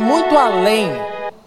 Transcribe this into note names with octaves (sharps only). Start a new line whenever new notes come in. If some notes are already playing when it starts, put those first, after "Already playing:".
Already playing: F#4 A4 E5
G#4 B4 D#5 G#5